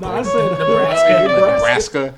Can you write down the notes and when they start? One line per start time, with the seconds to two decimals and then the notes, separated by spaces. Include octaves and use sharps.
0.25 C#5
0.59 C#5
0.94 E5
1.30 D5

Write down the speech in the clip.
No, I said Nebraska. I mean, like Nebraska.